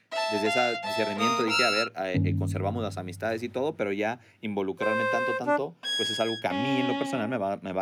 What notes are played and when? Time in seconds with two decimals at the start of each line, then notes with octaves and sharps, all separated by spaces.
0.11 E5 A5
0.45 F5
0.83 E5 A5
1.18 A#3 D#6
1.49 E6 F6
2.14 G2 D#3 A#3 C#4
4.80 C5
5.46 D4
5.84 G#6
6.50 C#4